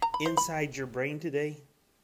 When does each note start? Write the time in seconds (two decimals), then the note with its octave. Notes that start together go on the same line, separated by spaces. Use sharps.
0.02 A#5
0.14 B5
0.26 C5
0.37 B5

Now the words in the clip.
inside your brain today?